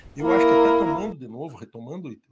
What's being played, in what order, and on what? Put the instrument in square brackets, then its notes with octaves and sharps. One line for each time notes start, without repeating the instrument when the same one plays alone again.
[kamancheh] A#3 A#4 [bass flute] E4